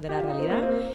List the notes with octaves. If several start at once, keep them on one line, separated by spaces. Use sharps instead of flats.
G4
F4
D#4
C4
A#3
C4
A#3